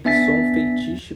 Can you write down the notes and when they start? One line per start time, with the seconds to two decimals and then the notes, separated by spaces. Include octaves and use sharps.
0.05 B3 D4 E5 G#5 A6 B6